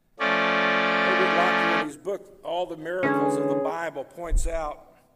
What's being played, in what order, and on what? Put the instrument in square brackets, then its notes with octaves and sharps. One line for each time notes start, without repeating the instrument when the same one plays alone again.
[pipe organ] F3 A3 C#4 D5
[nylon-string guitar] D3 E3 G#3 [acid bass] C#4 [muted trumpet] G#4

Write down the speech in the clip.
Herbert Lockyer, in his book, All the Miracles of the Bible, points out